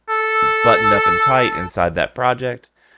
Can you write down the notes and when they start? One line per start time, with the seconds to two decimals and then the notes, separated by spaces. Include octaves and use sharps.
0.09 A4